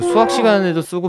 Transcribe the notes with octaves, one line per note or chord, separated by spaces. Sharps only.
F4
B4
G5
C#5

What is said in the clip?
수학 시간에도 쓰고